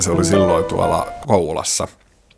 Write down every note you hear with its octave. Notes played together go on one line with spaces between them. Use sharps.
E3
D5
B4
F5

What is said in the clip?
se oli silloin tuolla Koulassa,